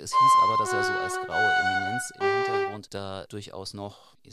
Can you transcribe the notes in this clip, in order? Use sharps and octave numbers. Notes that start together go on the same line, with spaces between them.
C6
F#4
F#5
G4